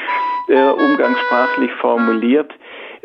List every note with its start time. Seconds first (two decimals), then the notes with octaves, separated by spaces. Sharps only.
0.08 B5
0.55 A5
0.78 C#5
1.03 B4
1.97 C#4